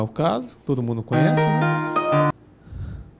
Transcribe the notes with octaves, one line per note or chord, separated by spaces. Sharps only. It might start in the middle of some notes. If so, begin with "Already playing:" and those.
D#3
A#4
F4
D#5
D3